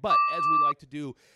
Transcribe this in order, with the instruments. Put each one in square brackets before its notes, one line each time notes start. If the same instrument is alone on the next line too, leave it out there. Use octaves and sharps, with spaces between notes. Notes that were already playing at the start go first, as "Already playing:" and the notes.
[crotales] D6